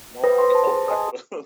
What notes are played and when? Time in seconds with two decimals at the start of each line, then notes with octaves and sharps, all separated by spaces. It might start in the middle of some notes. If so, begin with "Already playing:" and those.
0.24 B4 C5 G5 D#6 A#6
0.38 C6
0.52 C5 A5
0.67 G#4
0.88 D#5 G#5 A5 C6 D#6